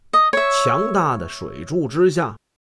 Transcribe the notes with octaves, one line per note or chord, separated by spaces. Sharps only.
D#5
C#5 E5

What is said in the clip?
强大的水柱之下，